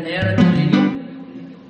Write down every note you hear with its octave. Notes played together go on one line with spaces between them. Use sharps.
G#2
F3 G#3 B3
D3
G3 B3 D4